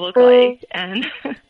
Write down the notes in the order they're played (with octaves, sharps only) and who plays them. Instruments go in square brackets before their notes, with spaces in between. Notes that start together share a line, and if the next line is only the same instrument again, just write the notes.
[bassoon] B3